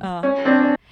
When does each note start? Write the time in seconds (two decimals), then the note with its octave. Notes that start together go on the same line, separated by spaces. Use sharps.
0.23 C#4
0.45 C4 D4
0.60 D4